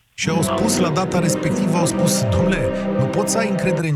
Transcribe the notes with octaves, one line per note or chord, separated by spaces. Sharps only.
G2 F#3 A3 C4 E4
D#2 D#3 F#3 B3 D#4
E2 B2 F#3
D#3 G3 C4 D#4
A2 F#3 B3
C3 E3 G3 C4 D#4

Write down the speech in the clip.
Și au spus la data respectivă, au spus, domnule, nu poți să ai încredere în